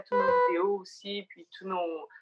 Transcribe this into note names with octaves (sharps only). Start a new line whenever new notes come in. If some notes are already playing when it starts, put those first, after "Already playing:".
B4
C5
B4